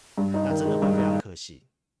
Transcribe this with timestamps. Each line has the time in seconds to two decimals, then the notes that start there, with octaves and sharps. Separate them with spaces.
0.18 G2
0.34 D#4
0.50 D#3
0.65 G#3
0.82 G2
0.98 D#4